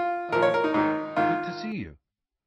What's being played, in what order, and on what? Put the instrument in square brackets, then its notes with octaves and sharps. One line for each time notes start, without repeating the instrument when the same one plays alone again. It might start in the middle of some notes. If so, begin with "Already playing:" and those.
Already playing: [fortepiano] F4
A#2 F3 A#4
C#5
A#4
D#4
G#2 D#3 D#4
G#2 D#3 F4